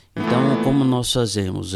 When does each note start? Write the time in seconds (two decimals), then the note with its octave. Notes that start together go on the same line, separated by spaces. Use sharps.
0.16 E3
0.20 B3
0.24 A3
0.27 A#2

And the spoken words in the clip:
Então, como nós fazemos?